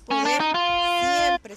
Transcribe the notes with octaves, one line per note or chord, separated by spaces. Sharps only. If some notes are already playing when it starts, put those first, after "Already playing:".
C#4
D4
D#4
F4